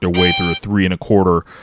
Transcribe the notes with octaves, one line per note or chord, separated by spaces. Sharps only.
G5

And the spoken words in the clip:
their way through a three and a quarter